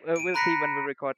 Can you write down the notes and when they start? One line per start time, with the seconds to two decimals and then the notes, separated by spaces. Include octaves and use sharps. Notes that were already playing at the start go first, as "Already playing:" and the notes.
0.16 D7 D#7
0.34 A#5 B5 F#6 A#6 B6 C#7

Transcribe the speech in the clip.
uh, we'll see when we record